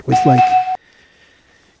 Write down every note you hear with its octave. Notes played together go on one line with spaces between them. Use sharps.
F#5
F#5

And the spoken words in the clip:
It was like